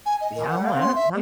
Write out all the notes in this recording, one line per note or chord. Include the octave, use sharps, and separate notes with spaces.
G#5
D#5
A#4
F#5
F5
C6
E5